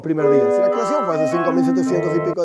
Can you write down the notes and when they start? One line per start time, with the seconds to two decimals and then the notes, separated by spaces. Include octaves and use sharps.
0.17 B3 G#4 D5
0.72 G4 D5 B5 C6 E6
1.11 C4 D#5
1.31 C5 E5 F#5 G#5 C#6
1.47 C4
1.86 F2 D#3 A4 D#5 E5 C6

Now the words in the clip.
primer día? Si la creación fue hace 5.700 y pico